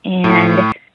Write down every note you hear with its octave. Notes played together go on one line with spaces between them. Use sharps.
A2